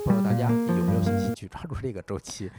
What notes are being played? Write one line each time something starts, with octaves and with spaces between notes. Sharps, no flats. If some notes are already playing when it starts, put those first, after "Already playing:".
Already playing: G#4
G3
A#2
A#3
F3
G2
A#3